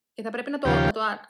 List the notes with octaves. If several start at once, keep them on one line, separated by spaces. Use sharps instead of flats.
D#2 C#3 F3 G4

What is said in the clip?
Και θα πρέπει να, το, να, το,